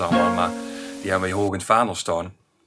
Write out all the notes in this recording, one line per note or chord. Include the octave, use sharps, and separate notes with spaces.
A#3 C#4 C5 C#5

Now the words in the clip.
allemaal. Maar die hebben we hoog in het vaandel staan.